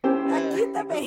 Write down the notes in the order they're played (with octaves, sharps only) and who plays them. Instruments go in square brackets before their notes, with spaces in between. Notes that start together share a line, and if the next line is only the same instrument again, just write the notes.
[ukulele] C#4 E4 G4 C5